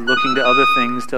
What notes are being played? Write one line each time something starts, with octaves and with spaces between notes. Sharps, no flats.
F#6
D#6
E6
F#6
D#6